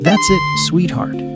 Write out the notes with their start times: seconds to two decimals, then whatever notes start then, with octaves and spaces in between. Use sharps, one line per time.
0.06 E5
0.11 G5
0.17 C6